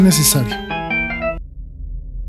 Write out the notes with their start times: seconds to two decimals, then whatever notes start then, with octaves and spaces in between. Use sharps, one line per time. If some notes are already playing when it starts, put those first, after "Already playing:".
Already playing: G#3
0.11 F4
0.32 G#3
0.51 G3 G5
0.70 E3 G#5
0.90 A#3 G5
1.09 E3 F5
1.22 E5